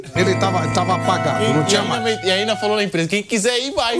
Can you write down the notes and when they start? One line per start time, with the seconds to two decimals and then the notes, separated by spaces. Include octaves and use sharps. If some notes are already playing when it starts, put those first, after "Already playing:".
0.16 A2 E3 A#3 C4 E5 D7
1.04 F#5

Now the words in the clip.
ele tava, ele tava apagado, Quem- não e, tinha ainda, mais. e ainda falou na empresa: quem quiser ir, vai.